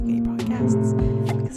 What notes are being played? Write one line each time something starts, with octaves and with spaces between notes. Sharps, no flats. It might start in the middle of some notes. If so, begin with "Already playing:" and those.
Already playing: A#2
A2
C3